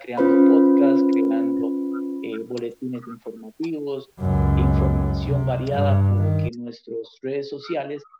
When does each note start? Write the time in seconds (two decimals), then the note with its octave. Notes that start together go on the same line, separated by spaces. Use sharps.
0.17 C#4 F4 B4 C5 B5
4.19 C#2 F#2
5.24 C3
5.71 G2
6.18 D#3